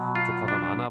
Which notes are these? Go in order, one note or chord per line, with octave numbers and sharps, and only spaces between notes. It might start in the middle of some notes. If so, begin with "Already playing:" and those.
Already playing: B2 F#3
F4
D4